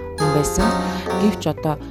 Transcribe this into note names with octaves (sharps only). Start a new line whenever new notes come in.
F3 G#4 G#5
F3 F#3 C#4 D#4
F2 F#3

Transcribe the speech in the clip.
хүн байсан. Гэвч одоо